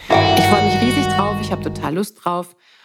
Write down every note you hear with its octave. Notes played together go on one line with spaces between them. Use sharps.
G#1 G2 E4 F#4 F5 G5